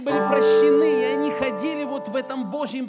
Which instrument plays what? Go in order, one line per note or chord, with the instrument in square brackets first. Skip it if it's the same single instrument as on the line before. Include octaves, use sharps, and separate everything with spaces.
[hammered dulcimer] D3 G3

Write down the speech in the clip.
были прощены, и они ходили вот в этом Божьем